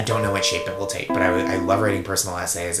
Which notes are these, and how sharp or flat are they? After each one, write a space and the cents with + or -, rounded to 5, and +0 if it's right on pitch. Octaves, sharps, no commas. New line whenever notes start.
A#4 +0 D5 +0 C6 -35
C4 -10 E4 +15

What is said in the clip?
I don't know what shape it will take. But I, I love writing personal essays.